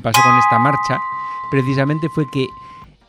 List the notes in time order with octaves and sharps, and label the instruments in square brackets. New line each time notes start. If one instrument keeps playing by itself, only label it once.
[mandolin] G#5 D#6 [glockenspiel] C6 B6